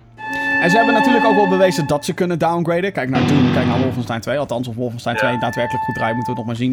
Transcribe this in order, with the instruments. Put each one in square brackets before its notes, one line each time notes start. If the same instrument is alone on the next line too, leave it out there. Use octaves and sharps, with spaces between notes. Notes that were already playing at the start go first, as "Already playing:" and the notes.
[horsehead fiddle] C#4 A5
[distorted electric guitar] G2 F#3 [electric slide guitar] D3 E3 [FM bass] B3
[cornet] A5